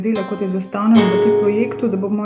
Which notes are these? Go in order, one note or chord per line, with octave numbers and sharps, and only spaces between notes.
C4
A2 C#3 G#3 A#3 F#4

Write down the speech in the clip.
dela, kot je zastavljen v tem projektu, da bomo